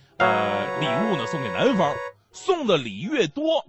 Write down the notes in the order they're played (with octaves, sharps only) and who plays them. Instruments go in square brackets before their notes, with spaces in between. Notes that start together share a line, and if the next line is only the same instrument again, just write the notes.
[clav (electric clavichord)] F#3 F5 [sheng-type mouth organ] B4 C#5 A#5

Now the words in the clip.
呃礼物呢送给男方，送的礼越多，